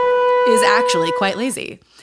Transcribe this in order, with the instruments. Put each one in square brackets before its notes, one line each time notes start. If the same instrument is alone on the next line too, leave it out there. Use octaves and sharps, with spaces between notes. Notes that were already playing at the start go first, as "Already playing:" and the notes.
Already playing: [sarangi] B4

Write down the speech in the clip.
is actually quite lazy.